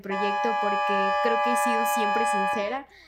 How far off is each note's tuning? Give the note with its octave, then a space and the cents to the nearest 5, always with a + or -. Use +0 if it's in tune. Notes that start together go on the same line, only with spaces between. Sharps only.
D5 +0 G#5 +0 B5 +25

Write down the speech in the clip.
proyecto porque creo que he sido siempre sincera